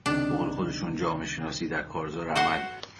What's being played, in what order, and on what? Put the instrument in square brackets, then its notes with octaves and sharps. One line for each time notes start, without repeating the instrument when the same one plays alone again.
[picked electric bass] C#2 C3 D#3 [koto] D4
[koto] F#4 C5 F#5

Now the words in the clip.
بقول خودشون جامعه شناسی در کارزار عمل